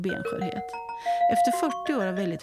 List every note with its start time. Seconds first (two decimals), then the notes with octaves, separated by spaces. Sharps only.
0.09 C#5
0.25 A#4
0.41 F#5
0.57 F#5
0.73 A#5
0.89 A#5
1.06 F5
1.21 F5
1.37 F5
1.53 F#4
1.70 C#6
1.86 D#5
2.01 D#5
2.17 D#5